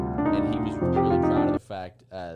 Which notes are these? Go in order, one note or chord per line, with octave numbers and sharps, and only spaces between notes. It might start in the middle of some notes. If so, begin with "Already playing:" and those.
Already playing: D2 C3 G3 F4
D4
D#4
F2 C3 F3
G4
F4
D#4
D4